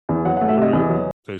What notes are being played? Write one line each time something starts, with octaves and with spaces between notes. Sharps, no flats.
E2
F#3 F#5
A3 F#5
E5
C3 D#5
E2
F#3